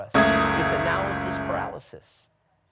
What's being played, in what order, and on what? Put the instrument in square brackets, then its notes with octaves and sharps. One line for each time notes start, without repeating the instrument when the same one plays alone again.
[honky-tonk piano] F#1 C#2 A3 D#6 G#6